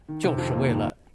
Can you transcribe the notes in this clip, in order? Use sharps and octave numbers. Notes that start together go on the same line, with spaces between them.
D#3
C3
F2
A#3
D#3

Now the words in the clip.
就是为了